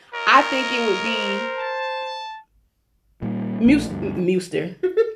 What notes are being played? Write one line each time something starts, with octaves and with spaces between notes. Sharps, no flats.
F4 A#4 C#5 D#5
C5
A5
A#2 G3
A#1 A3
D2 G2